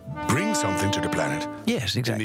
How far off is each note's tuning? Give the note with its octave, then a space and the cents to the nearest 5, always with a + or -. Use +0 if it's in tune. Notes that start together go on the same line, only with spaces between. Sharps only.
B3 +0 D4 +20